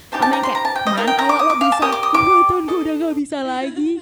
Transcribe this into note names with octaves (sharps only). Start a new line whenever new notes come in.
D#4 G4 C5 A5
A5
A#5
C6
A#5
A5
G5
D#5
D#4 A#4 D#5 F5
G5
A#5
D6
D#6
D6
F5
A5
G4 A#4 D5 D#6
D6
D#6
D6
A4 D#5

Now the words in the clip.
Sama yang kayak man, ayo lo bisa. Enggak tan, gue udah nggak bisa lagi.